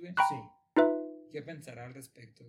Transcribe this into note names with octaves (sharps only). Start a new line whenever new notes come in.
G5 A#5 B5 C#6 F#6
D#4 F4 B4 E5